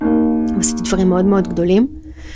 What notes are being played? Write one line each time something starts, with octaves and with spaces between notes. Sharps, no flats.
D#2 A#3